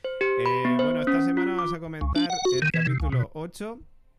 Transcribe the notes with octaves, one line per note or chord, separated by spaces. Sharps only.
C5
G4
B5
B3
C5
C#4
F4
D6
C#2
D4
F#5
F#4
D#3
E3
C3
C#2
B2